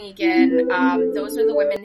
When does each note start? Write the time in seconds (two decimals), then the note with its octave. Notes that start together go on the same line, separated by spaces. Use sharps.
0.21 E4
0.37 C4
0.51 B4
0.66 C5
0.80 C4
0.94 A4
1.13 D4
1.37 A4
1.53 D5